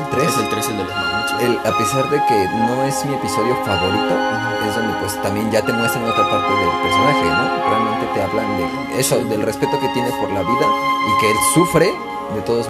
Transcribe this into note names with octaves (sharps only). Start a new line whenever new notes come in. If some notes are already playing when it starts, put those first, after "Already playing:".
Already playing: C#4 F4 G#4
D#6
F6
D#6
G#5
C4 D#4 G#4
C6
F6
F#6
C4 F4 G#4 F6
D#6
C6
C6
F6
C#6
C6
C#4 G#4
A#5
C6
A#3 C#4 G#4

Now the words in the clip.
el 3. es el 3 el de los mamuts. El- a pesar de que no es mi episodio favorito, es donde pues también ya te muestran otra parte del personaje, ¿no? Realmente te hablan de Mm, eso, sí. del respeto que tiene por la vida y que él sufre de todos